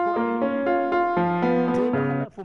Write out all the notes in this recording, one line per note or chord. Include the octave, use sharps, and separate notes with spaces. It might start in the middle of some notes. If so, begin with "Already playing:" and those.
Already playing: F4
A#3
C#4
F4
F4
F3
B3
B3
C#3